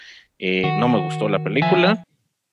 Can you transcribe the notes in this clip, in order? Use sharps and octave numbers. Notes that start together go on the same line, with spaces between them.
D#3 F#4
F3 E5 G#5